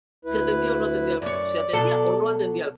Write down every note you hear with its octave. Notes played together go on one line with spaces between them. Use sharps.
D2 E4 B4
F#2 C#5 D5
B2 F#3 A4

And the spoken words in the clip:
si atendía o no atendía al, si atendía o no atendía al